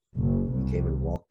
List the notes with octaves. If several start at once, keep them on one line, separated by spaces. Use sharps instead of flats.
F#1
C2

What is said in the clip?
He came and walked